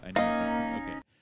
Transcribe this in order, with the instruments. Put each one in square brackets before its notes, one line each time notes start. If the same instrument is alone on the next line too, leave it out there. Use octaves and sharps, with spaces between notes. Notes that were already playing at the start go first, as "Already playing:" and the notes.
[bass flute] A#3 [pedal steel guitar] C#4 D#4 [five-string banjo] D#5 F5